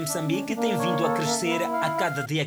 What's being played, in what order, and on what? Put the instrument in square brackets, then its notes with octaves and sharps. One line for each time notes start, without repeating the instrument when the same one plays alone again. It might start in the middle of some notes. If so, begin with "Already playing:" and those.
Already playing: [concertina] E5
D4
[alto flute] C#4
[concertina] D4
[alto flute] A3
[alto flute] A#3 [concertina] D4
[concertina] C#5
A4
E5
E4
F5
F5